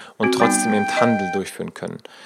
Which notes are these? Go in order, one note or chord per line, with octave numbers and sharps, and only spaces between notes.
C4 F#4
G3 B3 D#4 G5
D#5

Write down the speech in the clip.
und trotzdem eben Handel durchführen können.